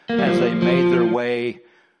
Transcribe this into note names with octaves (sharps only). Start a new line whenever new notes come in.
A#3
G3
F3
F3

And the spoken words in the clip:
as they made their way,